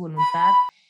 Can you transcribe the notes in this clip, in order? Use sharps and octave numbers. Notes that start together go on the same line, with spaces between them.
B5
B5